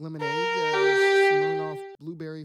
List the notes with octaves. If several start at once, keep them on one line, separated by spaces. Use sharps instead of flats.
A#4
G4